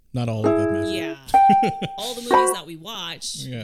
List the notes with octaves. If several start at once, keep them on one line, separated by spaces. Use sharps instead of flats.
E4 G#4
G5
F#4 C5 B5